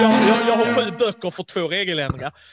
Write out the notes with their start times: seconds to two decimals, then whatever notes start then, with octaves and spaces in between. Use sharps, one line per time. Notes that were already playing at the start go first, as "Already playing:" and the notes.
Already playing: A3
0.11 C4
0.21 B3
0.31 A#3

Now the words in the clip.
jag, jag, jag har sju böcker för två regeländringar.